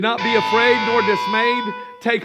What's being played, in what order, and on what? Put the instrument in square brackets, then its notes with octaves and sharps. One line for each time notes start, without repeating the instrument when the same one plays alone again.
[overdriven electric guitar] B4 A5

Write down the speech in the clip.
not be afraid nor dismayed. Take